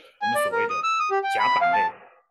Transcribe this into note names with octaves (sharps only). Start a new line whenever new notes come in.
G#5
D5
A#4
D#6
E6
D#6
G4
G5
B5
F5
A5